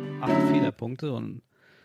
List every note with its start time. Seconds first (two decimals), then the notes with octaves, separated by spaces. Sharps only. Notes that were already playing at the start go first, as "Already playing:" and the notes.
Already playing: D3 G3 B3 D4
0.26 D3 F#3 A3 C#4 E4